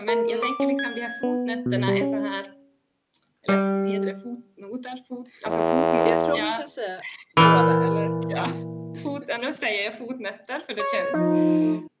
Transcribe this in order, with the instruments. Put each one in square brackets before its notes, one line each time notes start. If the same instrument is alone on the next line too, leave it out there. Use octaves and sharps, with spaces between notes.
[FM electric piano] A#4
D6
C#4
G#6
B3
B2
G3
C#4
[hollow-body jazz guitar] G3
[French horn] E2
[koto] A#2 E3
[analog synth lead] C#5
[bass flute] F3 [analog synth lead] D#4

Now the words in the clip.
men mm. jag tänker liksom de här fotnötterna är så här eller heter det fotnoter? Fot, alltså fotnot? Jag tror ja. man kan säga båda eller? Ja fot, nu säger jag fotnötter för det känns mm.